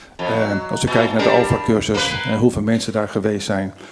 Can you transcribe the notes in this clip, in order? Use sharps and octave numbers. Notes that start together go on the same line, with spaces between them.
F2
F#3
A#2
G3 D4 A#4
A#3 B4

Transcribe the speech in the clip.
Uh, als we kijken naar de Alpha-cursus, hoeveel mensen daar geweest zijn,